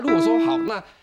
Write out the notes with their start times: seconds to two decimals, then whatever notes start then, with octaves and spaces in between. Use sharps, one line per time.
0.08 E4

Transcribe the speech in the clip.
如果说好，那。